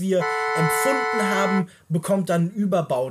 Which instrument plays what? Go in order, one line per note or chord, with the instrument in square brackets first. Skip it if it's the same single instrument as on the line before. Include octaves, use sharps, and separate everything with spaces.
[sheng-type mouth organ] A4 F#5 B5 C6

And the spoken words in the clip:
wir empfunden haben, bekommt dann Überbau.